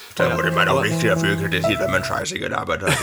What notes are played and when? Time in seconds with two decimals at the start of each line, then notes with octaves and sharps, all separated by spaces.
0.19 E3 C5
0.44 E3
0.68 G2
0.91 E3
1.16 E3
1.40 G2
1.63 C2 E5
1.88 C2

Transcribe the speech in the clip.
Da ja, wurde man auch nicht dafür kritisiert, wenn man Scheiße gelabert hat.